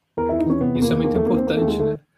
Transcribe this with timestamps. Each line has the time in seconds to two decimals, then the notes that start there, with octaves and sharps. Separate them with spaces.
0.17 E2 A#4
0.29 E2 E4
0.39 D#4
0.46 E3 C#4
0.60 C3 B3
0.75 E2
0.82 A#3
0.89 E2
1.04 D#2 A#3
1.15 D#3 A3
1.26 A#3
1.33 D#2 C4
1.47 D#3 A#3
1.57 D#2 A3
1.68 G#3
1.75 D#3 A3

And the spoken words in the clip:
Isso é muito importante, né?